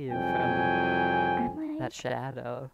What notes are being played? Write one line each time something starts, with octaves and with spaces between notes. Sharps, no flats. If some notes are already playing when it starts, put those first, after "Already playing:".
C2 F2 F#3 G5 G#5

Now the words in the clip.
you from I'm like that shadow.